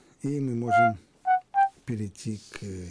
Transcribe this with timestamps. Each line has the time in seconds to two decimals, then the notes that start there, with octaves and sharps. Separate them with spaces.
0.70 F5
1.27 F#5
1.55 G5